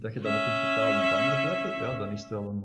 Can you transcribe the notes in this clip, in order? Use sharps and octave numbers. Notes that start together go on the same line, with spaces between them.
C#4 E5